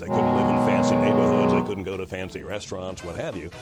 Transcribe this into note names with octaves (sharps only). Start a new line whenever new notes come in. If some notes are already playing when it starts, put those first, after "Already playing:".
B2 D#3 F#3 G#3